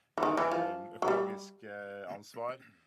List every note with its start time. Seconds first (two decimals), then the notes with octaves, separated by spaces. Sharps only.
0.18 E3
0.23 D#3
0.37 E3
0.51 F3
1.02 F#3
1.08 G3